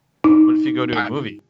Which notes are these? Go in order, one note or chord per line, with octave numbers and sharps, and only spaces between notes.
D#4